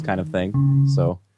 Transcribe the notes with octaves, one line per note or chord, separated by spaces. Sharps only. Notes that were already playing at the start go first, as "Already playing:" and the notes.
Already playing: D#3
C#3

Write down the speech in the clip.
kind of thing. So